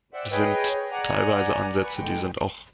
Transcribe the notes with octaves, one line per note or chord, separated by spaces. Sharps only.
C5 D5 E5 F#5 G5
G#4 B4 C#5 D#5 G5
D5 F#5 G#5 A#5
B4 C#6
F2 G#3 G5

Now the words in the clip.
das sind teilweise Ansätze, die sind auch,